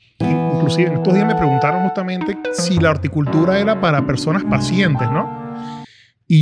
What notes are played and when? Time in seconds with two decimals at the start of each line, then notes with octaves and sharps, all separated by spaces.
0.20 E3 B3
1.03 A4 F#5
2.21 D#4
2.45 B4
2.58 F3
2.77 F#2
3.26 F#1 F#2
3.98 B2 D3
4.46 C2 G2 G#3
4.95 D3 A#3 G5 A5 E6